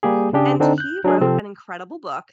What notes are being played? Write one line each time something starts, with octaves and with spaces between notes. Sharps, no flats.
G3 A#3 G4 G#4
C#3 D4 G4 G#4
D3 C4 D4 D#4
F#6 G6
F#3 D4 G#4
C3 F3 C4 A4